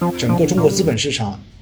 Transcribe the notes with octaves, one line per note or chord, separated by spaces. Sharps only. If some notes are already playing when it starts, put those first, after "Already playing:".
F2 F3
D4
F3
D3
A#2
G3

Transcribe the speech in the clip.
整个中国资本市场